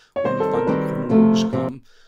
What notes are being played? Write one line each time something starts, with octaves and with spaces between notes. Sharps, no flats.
C#5
D#3 G3 C4 D#4 C5
A4
A#4
D#3 G3 C4 D#4 B4
C3 F3 A3
C3 F3